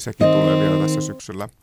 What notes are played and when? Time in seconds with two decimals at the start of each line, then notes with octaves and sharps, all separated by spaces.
0.21 D#3 C4 D#5